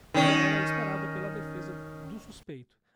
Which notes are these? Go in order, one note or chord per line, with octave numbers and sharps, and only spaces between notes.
D#3 C#4